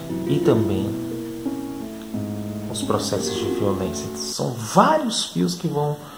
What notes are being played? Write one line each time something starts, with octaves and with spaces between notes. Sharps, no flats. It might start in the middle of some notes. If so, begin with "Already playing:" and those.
Already playing: C3 E3 A3
F#2 E4
F4
A3 E4
B2
A#3
C#4
A3
G#2
A3
C#4
A#3 G4
F#4
F4
C#4 F#4
A3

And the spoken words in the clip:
E também os processos de violência. São vários fios que vão,